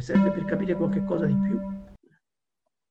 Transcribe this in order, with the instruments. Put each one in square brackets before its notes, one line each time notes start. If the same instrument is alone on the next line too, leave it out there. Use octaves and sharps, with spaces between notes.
[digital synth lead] G3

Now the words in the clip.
serve per capire qualche cosa di più.